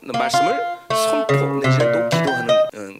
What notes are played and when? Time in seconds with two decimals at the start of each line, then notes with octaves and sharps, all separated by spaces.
0.14 A#3
0.34 F4
0.90 A3
1.29 C#3
1.64 C3
1.80 A#2
2.12 E3
2.27 G5
2.49 D#5